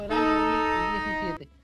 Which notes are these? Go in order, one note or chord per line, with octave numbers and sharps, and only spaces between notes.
D#4 A4